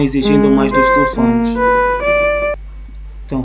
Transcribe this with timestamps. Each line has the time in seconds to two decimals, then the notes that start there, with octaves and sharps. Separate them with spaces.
0.23 G#3
0.72 C5
1.16 A#3
1.57 B4
2.02 D5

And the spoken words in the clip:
exigindo mais dos telefones. Então